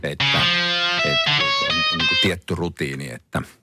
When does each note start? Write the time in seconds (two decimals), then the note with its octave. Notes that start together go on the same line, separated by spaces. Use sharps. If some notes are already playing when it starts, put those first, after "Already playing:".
0.21 C#3
0.40 F3
0.99 E5
1.27 D3
1.41 C#5
1.70 D#5
2.00 C5